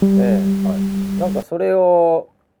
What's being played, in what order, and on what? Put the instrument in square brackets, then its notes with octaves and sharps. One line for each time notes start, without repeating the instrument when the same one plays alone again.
[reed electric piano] G3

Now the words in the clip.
ええ。はい。なんかそれを